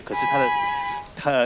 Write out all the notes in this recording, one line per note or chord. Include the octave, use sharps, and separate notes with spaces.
G#5 B5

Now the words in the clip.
可是它的它